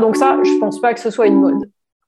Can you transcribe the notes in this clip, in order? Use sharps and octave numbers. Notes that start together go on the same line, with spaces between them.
D4 F#4
C#4 E4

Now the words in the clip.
Donc, ça, je ne pense pas que ce soit une mode.